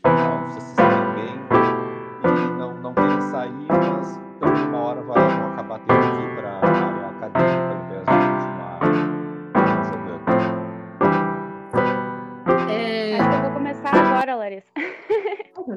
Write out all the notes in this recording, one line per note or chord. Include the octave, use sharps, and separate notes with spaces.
C3 E3 B3
A2 G3 B3 F4
B2 A3 E4 G4
F3 B3 D4
D3 G3 B3 D4
E3 G3 C4 F4
D3 A3 E4 G4
E3 G3 C4 G4
B2 A3 C4 G4
E3 G3 B3 F4
C3 F3 C4
C3 G3 D4 F4
D3 F3 A3
A2 E3 G3 B3
A2 F3 C4
E3 G3 D4 G4
B2 G3 B3
F3 C4 G4
A2 E3 B3
G3 B3 E4